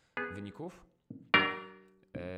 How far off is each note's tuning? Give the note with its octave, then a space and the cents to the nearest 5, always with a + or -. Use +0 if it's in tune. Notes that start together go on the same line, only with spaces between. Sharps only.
B3 -5 G#4 -15
F#3 +45 D4 +0 A#4 +0